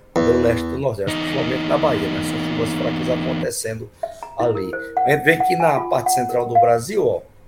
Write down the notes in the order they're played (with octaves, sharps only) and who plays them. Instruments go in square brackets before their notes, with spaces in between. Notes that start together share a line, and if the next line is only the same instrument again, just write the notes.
[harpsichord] E2
[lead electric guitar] E2 D#4
[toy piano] E5
A#5
E4
A#4
C5
F#5
F#5
G#5
F4
F#5
A#4
F5